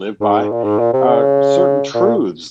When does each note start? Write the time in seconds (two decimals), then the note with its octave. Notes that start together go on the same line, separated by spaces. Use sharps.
0.21 G#2
0.52 A#2
0.64 G#2
0.79 A#2
0.93 C3
1.07 C#3
1.94 A#2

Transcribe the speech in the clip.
live by, uh, certain truths